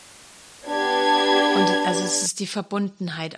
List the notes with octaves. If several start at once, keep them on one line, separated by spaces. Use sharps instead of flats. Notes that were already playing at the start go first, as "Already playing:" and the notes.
B3 D4 G4 G#6